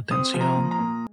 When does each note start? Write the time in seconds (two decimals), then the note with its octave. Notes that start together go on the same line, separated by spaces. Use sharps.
0.11 C4 D#6
0.34 F3
0.41 A#5
0.55 A#2
0.71 A#5
0.78 A#2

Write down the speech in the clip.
atención.